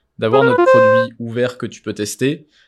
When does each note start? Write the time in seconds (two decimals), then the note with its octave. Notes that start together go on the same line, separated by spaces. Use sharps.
0.33 G#4
0.41 A#4
0.49 B4
0.58 F4
0.66 C5